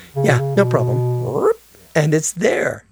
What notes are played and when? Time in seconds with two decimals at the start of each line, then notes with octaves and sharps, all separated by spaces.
0.16 C#3
0.27 B2
0.39 C#3
0.55 B2